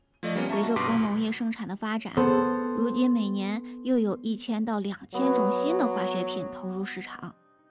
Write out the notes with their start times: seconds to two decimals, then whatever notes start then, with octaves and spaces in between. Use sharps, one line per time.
0.23 F3 A3 D5 D#5
0.35 G3 A#3 B3 C#4
0.50 E5 A5 A#5 C#6
0.63 F#4
0.76 G2 B2 C6 D6 B6
0.89 C2
2.17 B3 A4 C5
5.14 F#3 B3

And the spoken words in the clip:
随着工农业生产的发展，如今每年又有一千到两千种新的化学品投入市场。